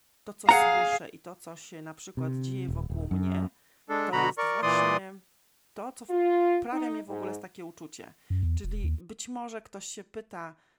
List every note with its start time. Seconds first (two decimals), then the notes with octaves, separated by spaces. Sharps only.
0.49 G#4 F5 F#5 A#5
2.17 C3
2.68 D#1
2.90 D#1
3.11 F#2
3.89 G#3 D4 A4
4.12 B2 D3 F#4 A#5 B5
4.38 A#4 D5 C#6
4.63 A#2 E3 D5 C6 D#6
6.10 F4
6.72 D#4
7.08 G#2
8.30 F#2
8.43 E2
8.64 E1
8.84 D#2